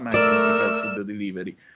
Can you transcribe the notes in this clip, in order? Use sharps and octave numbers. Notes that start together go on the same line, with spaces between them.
A3 A#4 D5 E6